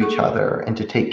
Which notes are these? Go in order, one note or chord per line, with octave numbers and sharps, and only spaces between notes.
A#3 G#4 A4 C#6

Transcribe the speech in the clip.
each other and to take